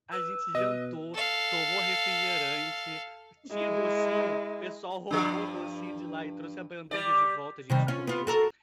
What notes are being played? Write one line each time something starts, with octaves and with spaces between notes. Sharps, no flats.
B4 E6
B2 B4 D#5
A4 F5
G#3 E4
G2 F3 D4
G3 D5
C3 D#3 G3
C#4 F4
B3 F4
F#4 A4 A#4